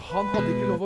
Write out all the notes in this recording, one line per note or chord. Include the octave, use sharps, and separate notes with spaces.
B4
B2 G#3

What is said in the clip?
han hadde ikke lov